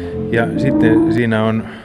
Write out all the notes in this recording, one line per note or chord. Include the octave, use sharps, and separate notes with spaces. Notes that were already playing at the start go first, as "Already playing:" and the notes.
Already playing: F2
F1
E3
D2 D4
E3 D#4
E4
E3
F4